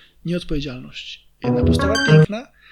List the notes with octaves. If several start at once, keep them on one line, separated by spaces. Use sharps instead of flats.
B2
E2
C#4
G6
D#3